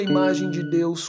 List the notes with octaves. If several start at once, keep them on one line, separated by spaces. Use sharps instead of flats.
D3 F#6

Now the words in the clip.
imagem de Deus